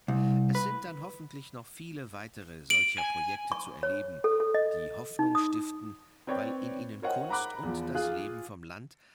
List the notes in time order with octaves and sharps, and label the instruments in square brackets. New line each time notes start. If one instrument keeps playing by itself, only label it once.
[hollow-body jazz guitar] C2
B4
[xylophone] D7 F#7
[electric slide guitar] G#5
[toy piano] C#6
C#5
A4
A4
D#5
D#4
D#6
[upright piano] C4 B4 C#5 D5 G5
A#4 C5 C#5 D#5 F#5 G5
F#5 A#5 B5 D6 F#6
E2 F3
F4 G#4 F5 F#6